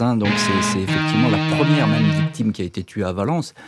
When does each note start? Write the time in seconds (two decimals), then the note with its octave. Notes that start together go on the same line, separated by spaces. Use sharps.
0.25 A#2 G#3
0.88 D#3